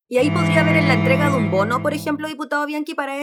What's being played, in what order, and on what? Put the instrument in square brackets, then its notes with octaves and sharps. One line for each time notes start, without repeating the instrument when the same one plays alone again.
[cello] G#2 E3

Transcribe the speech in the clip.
Y ahí podría haber en la entrega de un bono, por ejemplo, diputado Bianchi, para